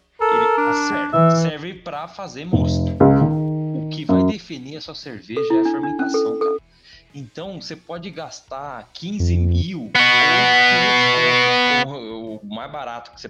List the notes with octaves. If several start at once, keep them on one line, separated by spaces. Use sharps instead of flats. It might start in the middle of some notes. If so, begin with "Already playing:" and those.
A4 A#4
D4
E3 E5
F1
C#2
D#3
F#2
A4
E4
D4
D4
C#4
A4
A4
F2
B3 F#4